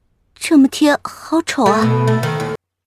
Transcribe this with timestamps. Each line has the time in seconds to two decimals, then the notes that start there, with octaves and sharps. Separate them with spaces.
1.66 A3
1.82 B2
2.07 A3
2.23 D#3
2.40 D#2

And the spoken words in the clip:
这么贴好丑啊！”